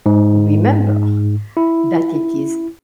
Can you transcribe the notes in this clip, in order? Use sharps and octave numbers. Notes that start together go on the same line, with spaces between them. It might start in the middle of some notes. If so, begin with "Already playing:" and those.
G#2
E4